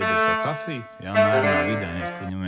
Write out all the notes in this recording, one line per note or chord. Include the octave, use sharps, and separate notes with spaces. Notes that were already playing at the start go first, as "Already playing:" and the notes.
A3
A3
C3
D3
F3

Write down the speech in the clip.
iedzert savu kafiju, jā, mērenā vidē, nevis ka viņam